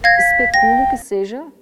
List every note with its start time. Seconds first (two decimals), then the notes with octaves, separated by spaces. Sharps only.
0.04 F5 G#6 A#6
0.18 B6
0.54 G5 A#6